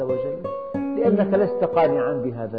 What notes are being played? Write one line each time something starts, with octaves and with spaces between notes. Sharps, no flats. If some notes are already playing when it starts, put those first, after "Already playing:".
C5
C#5
C#4
G3
B3
B4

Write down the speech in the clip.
وجل لأنك لست قانعا بهذا